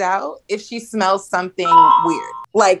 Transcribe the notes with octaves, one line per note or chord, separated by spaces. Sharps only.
E6
B5
A#5
C6
D6